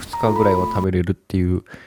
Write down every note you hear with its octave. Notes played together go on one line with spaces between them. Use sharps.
A#5
F4 A4
B5
A3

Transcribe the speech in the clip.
日ぐらいは食べれるっていう